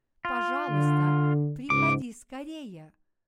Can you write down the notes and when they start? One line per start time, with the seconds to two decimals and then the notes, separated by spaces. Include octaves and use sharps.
0.25 F4
0.70 D3
1.70 C#2 G#2 D6